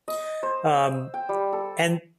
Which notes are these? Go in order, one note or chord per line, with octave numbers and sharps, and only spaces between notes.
D#5
C5
E6
G5
G3
A4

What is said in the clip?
Um, and